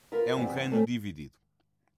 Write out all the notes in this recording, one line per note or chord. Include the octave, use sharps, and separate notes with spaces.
F4 A#4 B4
G2 E3 G3 B3 C4
A3 C4 C#4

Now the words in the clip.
é um reino dividido.